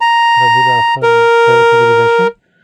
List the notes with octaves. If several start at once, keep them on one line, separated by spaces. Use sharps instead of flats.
A#5
A#4